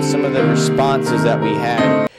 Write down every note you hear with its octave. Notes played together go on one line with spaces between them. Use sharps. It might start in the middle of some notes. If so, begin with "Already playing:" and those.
Already playing: D3 G3 C4 A4
C3 D#3 A#3
C3 D#3 A3 A#4
A#4
D3 A3 C4 D#5